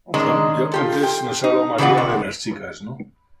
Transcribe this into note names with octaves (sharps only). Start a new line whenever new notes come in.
D#3 G#3 C#4 D4
F4 G4 A4
G5
D#4
C#3 E3 G#4 A4 D5 F#5
C3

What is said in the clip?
yo, antes nos ha hablado María de las chicas, ¿no?